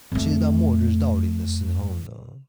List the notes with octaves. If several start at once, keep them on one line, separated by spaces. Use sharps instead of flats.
F2 A3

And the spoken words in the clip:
其实到末日到临的时候呢。